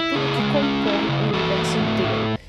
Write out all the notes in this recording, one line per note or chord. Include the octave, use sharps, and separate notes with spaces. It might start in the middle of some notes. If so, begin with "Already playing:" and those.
Already playing: E4
C#3 G#4
G#3
C#4
E4
C#3
E3 F#4 A4
A3
A2
A2